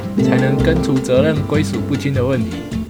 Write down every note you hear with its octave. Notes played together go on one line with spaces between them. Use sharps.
G#3 A#3 C4 G4 A4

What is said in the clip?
才能根除责任归属不清的问题。